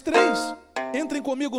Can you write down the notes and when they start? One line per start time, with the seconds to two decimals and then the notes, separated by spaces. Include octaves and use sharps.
0.14 A#3 D#4 C5 F5
0.76 C3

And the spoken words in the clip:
três. Entrem comigo